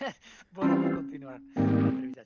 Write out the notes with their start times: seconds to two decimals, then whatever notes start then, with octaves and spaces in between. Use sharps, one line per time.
0.61 E3 G3 C4 C#4 F4
1.56 G#2 D#3 G3 A#3 C4
1.68 B3
1.78 C4